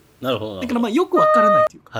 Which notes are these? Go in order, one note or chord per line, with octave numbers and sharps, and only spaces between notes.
D#5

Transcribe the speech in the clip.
なるほどなるほど。だからまあよくわからないというか。